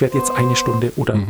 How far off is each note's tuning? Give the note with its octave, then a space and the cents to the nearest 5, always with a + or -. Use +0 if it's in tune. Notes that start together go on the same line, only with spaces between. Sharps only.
B3 +0 C5 +0